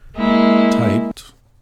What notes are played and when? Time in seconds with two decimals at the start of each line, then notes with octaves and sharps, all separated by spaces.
0.16 G#3 A#3 E4